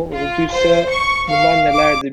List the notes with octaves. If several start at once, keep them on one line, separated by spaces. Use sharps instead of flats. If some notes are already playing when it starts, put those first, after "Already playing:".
F4
C5
C#6
F5
D6